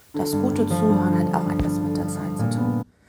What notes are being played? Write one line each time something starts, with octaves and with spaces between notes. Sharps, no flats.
D3
G2
G2
F3
G2
D3
G2
G2
G2
D3
D3
G2
A#2
B3